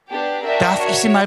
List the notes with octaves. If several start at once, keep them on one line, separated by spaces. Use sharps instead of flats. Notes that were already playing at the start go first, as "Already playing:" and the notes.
B3 D4 G4
D4 F#4 A#4 E5 G5
F#4 C#5 E5